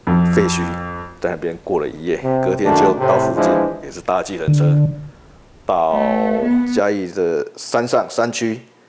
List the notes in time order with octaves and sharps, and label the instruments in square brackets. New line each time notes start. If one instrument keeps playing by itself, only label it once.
[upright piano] F2
[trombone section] C3
F#2 D#3 F#3 A3 D4
A2 C3
E3 F3 G#3 D4 E4
[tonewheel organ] D3
[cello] A3
B3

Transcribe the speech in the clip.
废墟在那边过了一夜，隔天就到附近，也是搭计程车到嘉义的山上山区